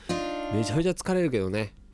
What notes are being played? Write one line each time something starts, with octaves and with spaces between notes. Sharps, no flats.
D4 D#4 F4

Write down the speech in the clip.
めちゃめちゃ疲れるけどね。